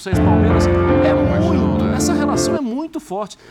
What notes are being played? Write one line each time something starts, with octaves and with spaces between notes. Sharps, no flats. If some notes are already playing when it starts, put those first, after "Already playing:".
F2 D3 A3
C2 C3 F3
D3 F3 C4 F4 C5
F2 C3 G3 F4
D2 D3 A3 C4
F3 A3 D4 F4 D5
C3 A3 F4 C5